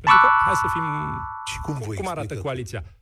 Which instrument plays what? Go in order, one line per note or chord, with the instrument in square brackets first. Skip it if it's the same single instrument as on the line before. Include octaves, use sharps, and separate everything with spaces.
[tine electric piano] A5 B5 C#6 D6 E6 F#6